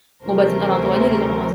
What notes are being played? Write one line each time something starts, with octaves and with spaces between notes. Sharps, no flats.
D2 C3 E3 A3 C#4 A#4 C5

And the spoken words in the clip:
ngobatin orang tuanya gitu kalau nggak